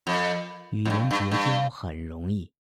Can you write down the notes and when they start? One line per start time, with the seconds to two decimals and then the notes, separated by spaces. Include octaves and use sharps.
0.07 F2
0.85 F2
0.90 G2
1.11 G2
1.31 G2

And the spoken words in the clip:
与人结交很容易，